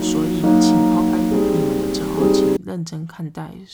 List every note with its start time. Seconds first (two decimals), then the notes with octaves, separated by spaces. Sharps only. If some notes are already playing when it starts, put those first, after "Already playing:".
Already playing: F#3 A#3 D#4 F#4
0.43 F#3 A#3 D#4 F#4
1.31 G3 C4 D#4 G#4
2.17 G3 C4 D#4 G#4